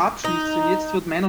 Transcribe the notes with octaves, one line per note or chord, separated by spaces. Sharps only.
D#4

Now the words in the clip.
Abschlüsse. Und jetzt wird meiner